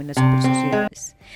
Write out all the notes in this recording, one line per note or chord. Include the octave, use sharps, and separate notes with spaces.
C3
C4
G#3